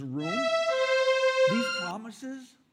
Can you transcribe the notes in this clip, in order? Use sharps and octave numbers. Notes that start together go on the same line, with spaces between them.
E5
C5
F6